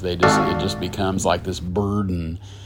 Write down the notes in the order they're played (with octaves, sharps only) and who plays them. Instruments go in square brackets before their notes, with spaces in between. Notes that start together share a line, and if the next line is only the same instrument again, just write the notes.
[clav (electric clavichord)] G#1 F#4 A4 D5 F5